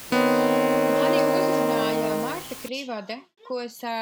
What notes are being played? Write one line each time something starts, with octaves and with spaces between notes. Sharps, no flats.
D#3 B3 C4 C#5